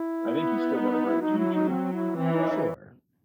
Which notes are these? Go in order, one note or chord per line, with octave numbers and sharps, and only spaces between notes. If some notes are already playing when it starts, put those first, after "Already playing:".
Already playing: E4
B3
D#4
D#4
E4
F#3 D#4
E4
D#4
C4
E4
E3 C4
D#4
D#4